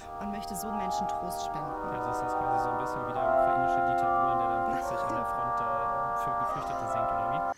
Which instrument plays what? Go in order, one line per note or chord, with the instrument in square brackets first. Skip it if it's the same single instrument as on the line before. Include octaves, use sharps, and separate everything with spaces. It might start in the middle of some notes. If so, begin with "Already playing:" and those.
Already playing: [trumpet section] A#3 D#4 G4
G#5
G3 B3 D#4 F#4
G5
C4 F4 E5
D5
A#3 D4 G4 C#5
C#5
G3 C4 F4 D#5
E5